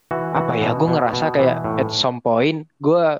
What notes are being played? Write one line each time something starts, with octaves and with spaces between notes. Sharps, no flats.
E3 F#4
E3 F#4
B2
B2
B2
E3
A2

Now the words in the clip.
apa ya gue ngerasa kayak at some point gue